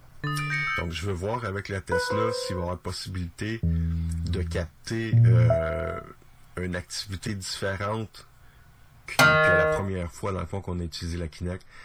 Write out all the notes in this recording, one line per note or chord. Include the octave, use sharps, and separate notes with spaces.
D3 D#6 A6
D7
G6 A#6 C#7
E6 G6
B4
C5
E2
A#2
E5
D#3